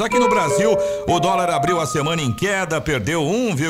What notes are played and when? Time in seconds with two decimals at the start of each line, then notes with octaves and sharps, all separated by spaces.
0.11 B4 B5 D7
0.47 G#4 D5
1.09 F5
1.68 D#6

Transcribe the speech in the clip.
Aqui no Brasil, o dólar abriu a semana em queda, perdeu